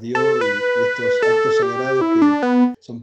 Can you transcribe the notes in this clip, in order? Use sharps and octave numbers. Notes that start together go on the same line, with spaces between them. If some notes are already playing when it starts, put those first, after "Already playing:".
A4
B4
A4
G4
E4
D4
B3